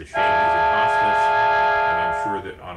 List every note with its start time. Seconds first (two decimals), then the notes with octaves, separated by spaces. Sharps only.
0.15 G#4 D5 E5 F5 G#5 A5